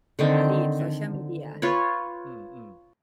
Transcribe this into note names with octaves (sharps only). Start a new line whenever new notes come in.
D3 D#3 C4
F4 B4 C#5